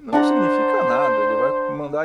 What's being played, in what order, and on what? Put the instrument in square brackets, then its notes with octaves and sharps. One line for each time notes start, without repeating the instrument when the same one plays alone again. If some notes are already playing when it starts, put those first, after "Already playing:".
[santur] D4 F#5 A#5 [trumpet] C5